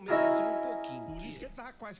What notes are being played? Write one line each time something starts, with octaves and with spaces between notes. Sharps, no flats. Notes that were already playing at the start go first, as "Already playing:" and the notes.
C#4 D#4 E4 F#4 G#4 A#4